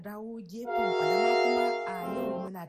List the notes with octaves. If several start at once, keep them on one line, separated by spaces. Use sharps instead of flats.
F#4 G#4 A#4 E5 F5
F#1 G3 A3 C4